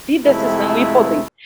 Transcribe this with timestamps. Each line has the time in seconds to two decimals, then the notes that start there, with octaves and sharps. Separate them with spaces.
0.25 F2 C3 G#3 A3 E4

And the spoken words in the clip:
de decisão e poder.